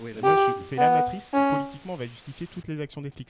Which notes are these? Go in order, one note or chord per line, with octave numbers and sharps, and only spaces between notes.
G4
B3
C#4